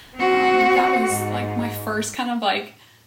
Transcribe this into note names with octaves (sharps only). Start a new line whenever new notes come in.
C4 F#4
G#2